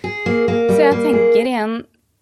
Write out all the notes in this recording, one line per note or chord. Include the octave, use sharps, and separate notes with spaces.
G#4
A#3
A#3
G3
A#3
G#4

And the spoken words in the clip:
Så jeg tenker igjen